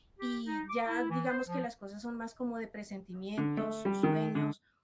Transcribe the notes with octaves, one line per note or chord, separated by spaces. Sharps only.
G4
D#4
D6
E4
E3
C5
F3
D3
A3
G3
D#3
D3